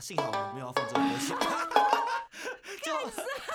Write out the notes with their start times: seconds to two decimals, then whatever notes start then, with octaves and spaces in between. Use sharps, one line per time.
0.18 E4
0.33 G3
0.77 C#5
0.95 C#4
1.41 E4
1.76 G#5
1.93 A#5